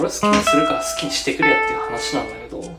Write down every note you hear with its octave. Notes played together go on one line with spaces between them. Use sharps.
G#3
E5
A4